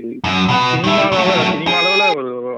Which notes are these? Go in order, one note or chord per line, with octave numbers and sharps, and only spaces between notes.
F#2
B2 B3
D#3 E4
F#3 A3
G#4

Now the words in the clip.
சினிமா அளவுல சினிமா அளவுல ஒரு